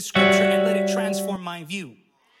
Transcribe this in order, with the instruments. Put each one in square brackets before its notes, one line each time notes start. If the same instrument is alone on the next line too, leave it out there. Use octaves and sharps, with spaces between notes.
[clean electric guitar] G3 F#4 C#5 E5 F#5